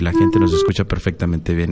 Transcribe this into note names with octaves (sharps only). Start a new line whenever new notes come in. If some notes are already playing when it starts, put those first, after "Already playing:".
E4
E4
G4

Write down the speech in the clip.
la gente nos escucha perfectamente bien.